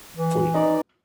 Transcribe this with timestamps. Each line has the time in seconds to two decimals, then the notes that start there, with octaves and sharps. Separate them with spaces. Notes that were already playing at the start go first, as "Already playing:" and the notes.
0.17 E3
0.54 D#4 D5